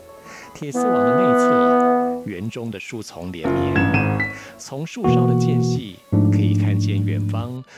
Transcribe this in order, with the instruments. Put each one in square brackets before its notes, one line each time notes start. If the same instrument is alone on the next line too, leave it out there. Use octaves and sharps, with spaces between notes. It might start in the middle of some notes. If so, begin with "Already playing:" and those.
[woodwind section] E3 B3
[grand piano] F#1 F4
A1 G2 G#6 E7
G#1 G#2 D#7 E7
B6
[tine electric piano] B2 E3 A#3 F#4
G#2 F3 A3 D4